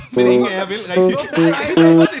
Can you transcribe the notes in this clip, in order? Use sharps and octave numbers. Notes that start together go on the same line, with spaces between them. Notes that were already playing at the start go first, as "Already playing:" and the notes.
B2
F#3
E3
E3